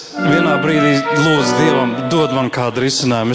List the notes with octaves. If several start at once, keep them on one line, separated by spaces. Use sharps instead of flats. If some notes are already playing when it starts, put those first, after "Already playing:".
F#3 A#3 D4 F5
E5
A#4
B2 F#3 B3 D4 B4
E5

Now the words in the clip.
vienā brīdī lūdzu Dievam, dod man kādu risinājumu.